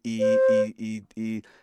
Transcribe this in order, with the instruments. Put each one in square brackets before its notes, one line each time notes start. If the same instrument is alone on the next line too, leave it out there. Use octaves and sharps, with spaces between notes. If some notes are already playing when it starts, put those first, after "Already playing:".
[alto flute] C5